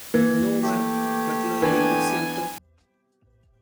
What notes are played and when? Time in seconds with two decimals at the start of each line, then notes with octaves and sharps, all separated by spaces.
0.14 E3 A#3
0.63 A3 G4
1.62 E3 B3 D4 G#5